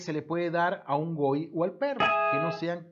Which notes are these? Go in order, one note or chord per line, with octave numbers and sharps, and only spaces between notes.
G#4 E5 G#5